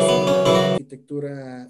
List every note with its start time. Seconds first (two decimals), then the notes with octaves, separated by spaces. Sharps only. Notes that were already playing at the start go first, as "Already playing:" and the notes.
Already playing: F#2 C#3 E3
0.09 B3
0.27 C#4
0.46 F#2 C#3 E3 E4
0.55 F#4